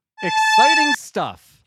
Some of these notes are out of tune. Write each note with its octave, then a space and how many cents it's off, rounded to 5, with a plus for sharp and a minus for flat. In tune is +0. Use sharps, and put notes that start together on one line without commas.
A5 -15